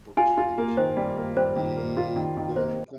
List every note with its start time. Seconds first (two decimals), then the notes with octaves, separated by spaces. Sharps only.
0.17 F4 G#5
0.38 F4
0.58 A#3
0.77 D#3 C5
0.97 G3
1.17 A#3
1.37 G3 C5
1.56 D#3
1.77 A#3
1.97 F4
2.16 D#3
2.37 D#3
2.56 A#3 C5